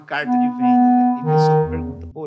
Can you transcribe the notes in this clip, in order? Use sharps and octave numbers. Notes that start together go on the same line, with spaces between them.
B3
B3
D#3
E2